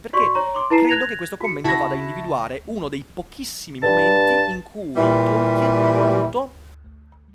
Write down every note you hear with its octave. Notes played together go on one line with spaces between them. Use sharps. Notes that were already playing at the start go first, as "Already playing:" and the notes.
F#4 D5 C6 C#6
C#5 A#5
C6 D6
E4 B4 A5 A#5 C7 E7
F#6 G#6 A#6 F7
F#4 C#7
C#3 E4 F#4 A5 B5 A#6
G2 A5
A#2 E3 G3